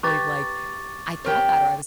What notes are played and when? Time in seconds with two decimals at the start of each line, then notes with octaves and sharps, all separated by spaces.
0.03 G4 B4 A#5 C#6 D6 A6
1.24 C4 G4 A#4 C#5 G5